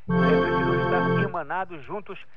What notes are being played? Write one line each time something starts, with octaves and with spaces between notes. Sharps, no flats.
D2 C3 F3 A4 C#6 G6